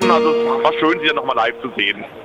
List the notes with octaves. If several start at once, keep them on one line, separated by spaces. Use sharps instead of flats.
A#3 F4 A#4 D#5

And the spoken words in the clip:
Also es war schön, sie dann nochmal live zu sehen.